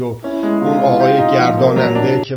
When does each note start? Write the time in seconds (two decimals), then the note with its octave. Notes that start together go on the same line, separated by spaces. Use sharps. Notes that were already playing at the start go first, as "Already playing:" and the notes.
0.23 C#4 E4
0.43 G#3
0.61 C3 F4
0.81 E3
1.00 G4
1.18 D#4
1.38 F3
1.57 A#3
1.76 F#3 F#4
1.95 D4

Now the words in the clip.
و اون آقای گرداننده که